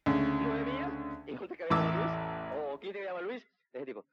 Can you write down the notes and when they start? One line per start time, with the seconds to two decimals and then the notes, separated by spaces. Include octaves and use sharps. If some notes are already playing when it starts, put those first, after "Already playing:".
0.06 D2 C#3
1.70 A1 E2 A5 D6 E6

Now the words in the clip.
nueve mías, y 11 que había llevado Luis, o 15 que había llevado Luis, de ese tipo.